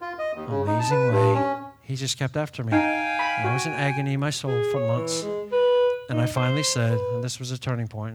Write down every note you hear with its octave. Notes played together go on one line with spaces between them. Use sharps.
F4
D#5
D#2
C#3
D#4
A5
B4
G2
C#4
D#4 F5 G5 G#5
B5
F#4 G5 G#5
G#4
C#5
E3
G#3
B4
D#4
C5
B4